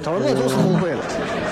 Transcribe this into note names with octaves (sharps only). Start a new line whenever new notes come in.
C3
E3 G#3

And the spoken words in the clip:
他说我就是后悔了。